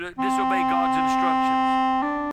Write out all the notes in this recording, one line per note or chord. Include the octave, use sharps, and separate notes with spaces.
C4
D4